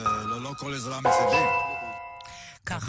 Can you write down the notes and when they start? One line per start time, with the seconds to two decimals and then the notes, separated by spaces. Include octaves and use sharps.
0.06 D#6
1.05 B4 C5 F5 F#5 G#5 C6
1.33 F5 B5 E7